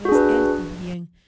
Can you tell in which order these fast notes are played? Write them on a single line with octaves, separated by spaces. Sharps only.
F#4 G#4 D4 B4